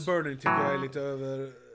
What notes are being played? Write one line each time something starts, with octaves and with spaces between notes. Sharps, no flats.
A2 E3 F#3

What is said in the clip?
The Burning tycker jag är lite över,